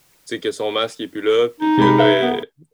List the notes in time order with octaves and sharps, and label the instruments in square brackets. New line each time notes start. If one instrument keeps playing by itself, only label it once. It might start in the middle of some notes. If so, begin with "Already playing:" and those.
[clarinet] D#4
[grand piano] C3 G#3 B5
B4 E5
[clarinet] B3